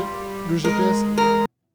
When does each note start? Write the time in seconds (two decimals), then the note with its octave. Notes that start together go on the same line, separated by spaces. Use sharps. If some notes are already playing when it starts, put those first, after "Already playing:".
Already playing: G3 F4
0.64 G#3 A#4
1.18 A#4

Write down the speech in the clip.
GPS, Oui et non.